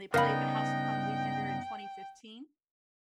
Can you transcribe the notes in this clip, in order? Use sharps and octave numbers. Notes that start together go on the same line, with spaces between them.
G2 C#3 B3 D#4 A#4 F5 G5 B5